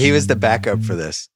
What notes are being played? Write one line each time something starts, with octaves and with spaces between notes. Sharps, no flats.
G2
A2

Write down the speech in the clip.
He was the backup for this.